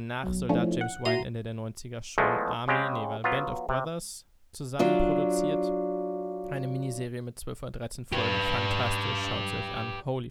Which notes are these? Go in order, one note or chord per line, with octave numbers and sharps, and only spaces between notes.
B1 F#3
F3 A3 C#4 D4 E4
F#5
A#2 E4 F#4 A#5 C6 D#7
E2 F3 G#3 A3
C#3 G#3 C4 G4
F#3 B3 F4
C3
F#3 D4 F4
G4 B4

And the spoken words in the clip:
nach Soldat James Wine Ende der 90er schon Army, nee, war Band of Brothers zusammen produziert. Eine Miniserie mit 12 oder 13 Folgen. Fantastisch, schaut sie euch an. Holy